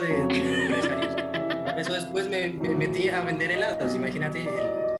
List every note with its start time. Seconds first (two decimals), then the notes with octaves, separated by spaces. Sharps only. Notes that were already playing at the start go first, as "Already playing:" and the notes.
Already playing: C#5
0.09 F1 F2 C#3 F#3
0.71 D5
0.92 E5
1.14 D5
1.34 F2 C3 E3 E5
1.65 F5
2.59 A#1 A2 F#3
3.22 F5
3.53 D#5
3.83 B1 B2 G3
4.46 D5
4.55 D#5
4.65 D5
4.77 D#5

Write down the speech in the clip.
de, de empresarios. Por eso después me, me metí a vender helados. Imagínate el,